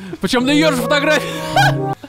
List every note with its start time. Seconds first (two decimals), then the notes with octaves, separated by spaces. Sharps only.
0.40 E3
0.80 C#5
1.31 D#4
1.53 C#3
1.76 G4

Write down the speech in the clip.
Причем на ее же фотографии.